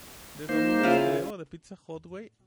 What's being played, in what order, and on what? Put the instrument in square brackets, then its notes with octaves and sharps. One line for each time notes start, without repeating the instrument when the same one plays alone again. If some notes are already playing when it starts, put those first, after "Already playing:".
[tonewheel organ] A#3 C5 [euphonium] D#4
[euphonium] C#3 [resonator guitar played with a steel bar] E4 F4